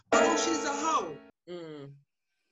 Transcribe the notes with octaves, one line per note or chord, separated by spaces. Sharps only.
A3 C#4 A#4 E5 G5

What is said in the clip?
oh, she's a hoe Mm.